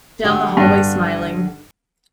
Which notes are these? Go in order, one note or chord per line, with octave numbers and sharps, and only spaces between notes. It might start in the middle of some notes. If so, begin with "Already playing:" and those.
D3 F#4 G4
G2